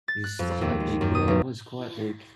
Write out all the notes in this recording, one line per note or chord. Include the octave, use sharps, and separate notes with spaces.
A6
F#6
F2
D#2
G#3
F#2
D#6
B1